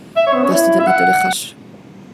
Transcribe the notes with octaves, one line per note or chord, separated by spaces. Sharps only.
E5
C#5
B3
C#4
E4
E5
F#5